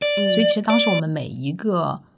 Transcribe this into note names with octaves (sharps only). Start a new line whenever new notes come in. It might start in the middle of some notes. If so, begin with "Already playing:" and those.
D5
D5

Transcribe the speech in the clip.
嗯，所以其实当时我们每一个